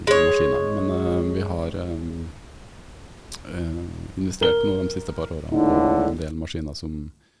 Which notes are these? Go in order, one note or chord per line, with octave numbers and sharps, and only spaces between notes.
G#3 C#5
A#4 G7
C#2 A2 D3 D#4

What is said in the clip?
i maskinene. Men uh, vi har um, uh, investert nå de siste par årene på en del maskiner som,